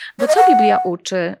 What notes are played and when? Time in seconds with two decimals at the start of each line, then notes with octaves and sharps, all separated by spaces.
0.20 C#5
0.28 D#5
0.36 F#5